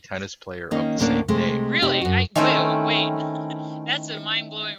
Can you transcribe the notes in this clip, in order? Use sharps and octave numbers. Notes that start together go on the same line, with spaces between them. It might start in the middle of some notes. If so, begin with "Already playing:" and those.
D#3 A#3 C#4 D#4
D2 A2 A#3 B3 C#4 D4
C3 G#3 A3
C3 C4 D#4 G4
F#2 F#4
D#3 A3 C4 C#4 E4